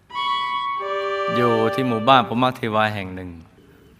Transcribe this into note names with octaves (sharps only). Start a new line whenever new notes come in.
B5 C#6
G4 D5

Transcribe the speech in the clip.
อยู่ที่หมู่บ้านภูมิเทวาแห่งหนึ่ง